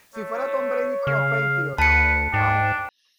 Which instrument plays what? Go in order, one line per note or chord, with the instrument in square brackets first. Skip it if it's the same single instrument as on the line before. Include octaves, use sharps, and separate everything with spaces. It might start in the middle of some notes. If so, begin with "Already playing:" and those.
[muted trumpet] A3 [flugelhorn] C#5
[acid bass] C#3 [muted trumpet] F5
[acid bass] D2 [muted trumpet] B4 [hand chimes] A5 C#7
[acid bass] G#2 [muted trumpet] D4 [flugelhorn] G5